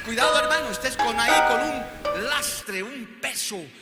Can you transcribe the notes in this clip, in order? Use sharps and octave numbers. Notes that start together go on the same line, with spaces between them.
B4 D#5
G#4
G4 A#4 D#5 F#5
D5